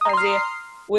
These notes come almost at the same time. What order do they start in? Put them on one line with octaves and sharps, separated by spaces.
D#6 A#5 C7 C6 F6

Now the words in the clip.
fazer o